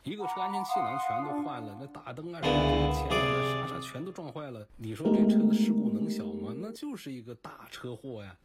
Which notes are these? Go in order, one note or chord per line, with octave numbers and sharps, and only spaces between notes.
F#5 A#5 B5 D6
F5 F#5 C6 D#6
D4 F4
C#2 A#2 D3 B3 E4 F#5
C3 G#4 D5 D6
G#3 A3 B3 D#4 G4 A#4